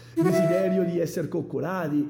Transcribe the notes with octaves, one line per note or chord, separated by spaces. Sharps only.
E4
F#4
E5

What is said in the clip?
desiderio di essere coccolati.